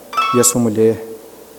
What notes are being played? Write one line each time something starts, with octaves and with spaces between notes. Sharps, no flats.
C#6 D6 E6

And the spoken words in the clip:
e a sua mulher,